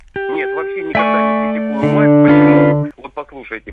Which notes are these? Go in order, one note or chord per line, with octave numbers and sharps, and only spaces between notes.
G4
A3 D5 E5 G#5 C#6
D3 D4
C#4 F4 B4